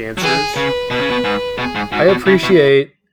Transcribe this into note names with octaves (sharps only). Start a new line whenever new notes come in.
F#3
E3 G#4
C#3 B4
B2 B4
C#3
B2
G#2
B2 G#4
G#2
G#2 F#4
B2
C#3 E4
B2